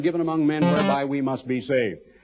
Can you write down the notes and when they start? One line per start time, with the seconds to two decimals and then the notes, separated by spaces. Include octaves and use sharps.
0.62 F3
0.76 G#3
0.79 G3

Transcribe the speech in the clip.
given among men whereby we must be saved.